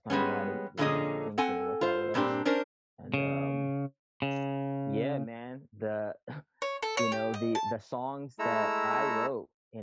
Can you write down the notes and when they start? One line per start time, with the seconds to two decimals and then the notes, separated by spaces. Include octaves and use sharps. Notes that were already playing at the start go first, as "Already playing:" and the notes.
0.10 G3 G#3 B3 C#4
0.77 F2 A#2 D3 C#4 G#4 D#5
1.38 C4 A4 F#5 G#5
1.81 F4 C5
2.14 G2 A#2 C4 D4 G4
2.45 C#4 D4 A#4 C5
3.14 C#3
4.22 C#3
6.62 C#5
6.82 A4
6.97 C#5
7.12 G4
7.34 D#5
7.55 A5
8.39 G#3 A3 E4 A4 A#5 E6